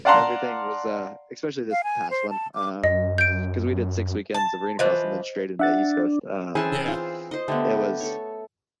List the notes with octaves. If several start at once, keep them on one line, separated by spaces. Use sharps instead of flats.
D5 F5 F#5 A5 A#5 C6
F5
G#5
C5
A5
D6
F#2 D#5
G6 D7
A5
E3 F3 C5 D#5
D4 E5 F#5 A6
E3 C4 C#4 G#4 A5 C6
F4 C5
C5 D#5
D3 A3 B3 G4
A4 C#5